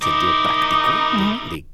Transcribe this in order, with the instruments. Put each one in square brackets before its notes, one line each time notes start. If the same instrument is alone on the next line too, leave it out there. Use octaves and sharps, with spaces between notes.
[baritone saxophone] D#4 [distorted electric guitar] E4 A#4 [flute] D6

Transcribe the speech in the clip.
sentido práctico, de, de,